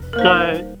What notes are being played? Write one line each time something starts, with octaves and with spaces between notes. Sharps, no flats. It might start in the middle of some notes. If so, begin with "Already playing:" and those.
A#3 D#4 A#4 C5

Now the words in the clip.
在